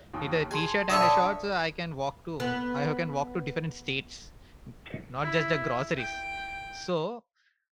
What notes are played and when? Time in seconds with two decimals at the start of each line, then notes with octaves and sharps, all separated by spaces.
0.14 D#2 G5 D#6
0.51 G#4 G#5 A5 C6
0.90 D3 C#5 E5 F5 G5 A5 C#6 D#6
2.40 B3
5.23 E4
5.97 G5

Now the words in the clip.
with a t-shirt and a shorts uh, i can walk to i can walk to different states not just the groceries. So